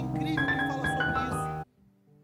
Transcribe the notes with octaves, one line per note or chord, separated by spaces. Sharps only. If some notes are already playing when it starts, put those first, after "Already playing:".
Already playing: C2 C3 D#3
D#3
C#3 G#6
A6
C#3 G#6
D#2 G#6
F#6
D#2
E6
D#2 D#6